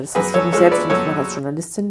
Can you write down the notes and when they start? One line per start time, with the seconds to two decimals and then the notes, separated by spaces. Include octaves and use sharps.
0.15 F#2 G#4 B4
0.34 A4 C#5
0.53 F3 G#3 A4 C#5
0.71 B4 D5
0.90 F#2 A4 C#5